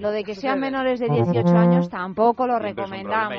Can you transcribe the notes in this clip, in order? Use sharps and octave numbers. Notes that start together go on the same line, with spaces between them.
D3
A#2
F3
A#2
F3